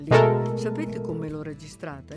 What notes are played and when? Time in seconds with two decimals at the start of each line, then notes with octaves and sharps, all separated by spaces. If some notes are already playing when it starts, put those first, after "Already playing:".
0.11 B2 G#3 A3 A4 A#4